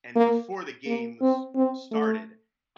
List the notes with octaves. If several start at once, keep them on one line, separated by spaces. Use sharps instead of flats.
A#3
A#3
C4
C4
A3